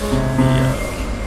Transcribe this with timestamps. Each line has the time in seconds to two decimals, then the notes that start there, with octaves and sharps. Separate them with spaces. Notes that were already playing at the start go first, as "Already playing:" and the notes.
Already playing: G#3 C#5
0.12 C3
0.38 C3